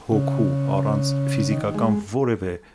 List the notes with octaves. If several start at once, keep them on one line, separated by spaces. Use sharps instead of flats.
C#3
D#3
G#3